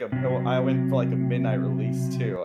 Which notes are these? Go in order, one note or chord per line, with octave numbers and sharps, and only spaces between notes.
C3 F#3